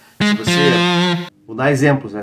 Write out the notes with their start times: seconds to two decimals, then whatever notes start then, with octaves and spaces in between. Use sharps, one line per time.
0.21 G#3
0.47 F3